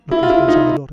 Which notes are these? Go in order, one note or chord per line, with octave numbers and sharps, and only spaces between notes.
E4
F4
E4
D#4